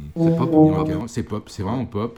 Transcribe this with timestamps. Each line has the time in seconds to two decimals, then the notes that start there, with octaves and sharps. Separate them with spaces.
0.17 E3
0.52 D#3